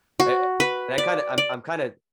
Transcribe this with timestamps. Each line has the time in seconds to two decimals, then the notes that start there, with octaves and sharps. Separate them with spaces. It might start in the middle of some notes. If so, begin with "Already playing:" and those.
0.20 F#4
0.60 B4
0.98 D5
1.38 D5